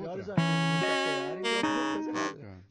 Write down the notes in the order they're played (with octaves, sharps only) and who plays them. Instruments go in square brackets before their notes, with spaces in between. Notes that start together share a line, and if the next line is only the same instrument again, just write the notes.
[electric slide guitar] E3 [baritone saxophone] C#4
[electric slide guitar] F#4 D#5
[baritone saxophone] A#3
[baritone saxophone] C#3 [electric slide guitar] D#4
[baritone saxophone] G2